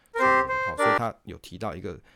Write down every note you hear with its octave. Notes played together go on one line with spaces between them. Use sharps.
A#4
C4 G4 C5
C5
D4 G4 A#4 D5